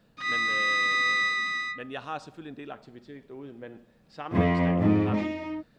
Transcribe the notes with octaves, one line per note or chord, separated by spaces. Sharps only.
D#6 B6
F2
G#2
D#4